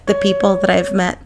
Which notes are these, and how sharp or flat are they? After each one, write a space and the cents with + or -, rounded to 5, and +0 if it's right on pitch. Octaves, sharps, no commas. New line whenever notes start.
C#5 +20